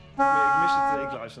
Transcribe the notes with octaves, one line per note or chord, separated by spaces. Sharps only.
C#4